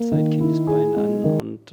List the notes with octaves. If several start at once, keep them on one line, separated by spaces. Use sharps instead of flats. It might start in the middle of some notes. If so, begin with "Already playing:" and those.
Already playing: A#3
D#3
E4
G#4
G#3
D#3